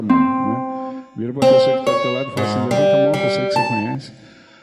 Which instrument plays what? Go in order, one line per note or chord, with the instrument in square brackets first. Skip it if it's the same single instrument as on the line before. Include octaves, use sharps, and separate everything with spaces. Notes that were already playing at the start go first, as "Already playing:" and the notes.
[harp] C4
[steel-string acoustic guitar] C4
C#5
G#2
G3
G3
A5